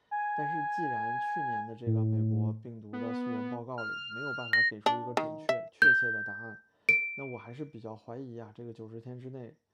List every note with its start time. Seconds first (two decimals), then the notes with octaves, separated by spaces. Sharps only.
0.11 G#5
1.86 A2
2.93 B3
3.78 F6
4.53 A#6
4.86 D4
5.17 D#3
5.49 E5
5.82 G6
6.89 D7